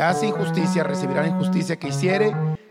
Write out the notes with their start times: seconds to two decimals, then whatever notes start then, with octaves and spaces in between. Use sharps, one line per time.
0.10 D3
0.35 E3
0.59 F#3
0.85 F#3
1.84 C#3
2.08 D3
2.33 D#3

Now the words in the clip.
hace injusticia recibirá la injusticia que hiciere,